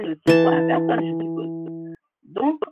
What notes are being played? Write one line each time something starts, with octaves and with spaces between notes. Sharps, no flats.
E3 A5